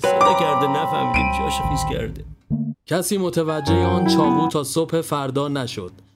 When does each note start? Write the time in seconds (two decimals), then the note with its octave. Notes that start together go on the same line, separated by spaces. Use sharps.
0.04 F#3 C4 B4 B5
0.21 A#5 D6
1.14 C#2 G3 D7 D#7
1.64 A1 D2 D#3
2.50 D3 A3 A#3
3.48 G#5
3.67 F#2
3.83 G5
4.05 E4
4.24 B3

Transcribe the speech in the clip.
صدا کرده نفهمیدیم جاشو خیس کرده. کسی متوجه آن چاقو تا صبح فردا نشد.